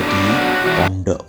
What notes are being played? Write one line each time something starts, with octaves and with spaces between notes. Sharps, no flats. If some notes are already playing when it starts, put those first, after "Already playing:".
Already playing: B2 F#3 D4
D5
F#4
E3 D4 F#4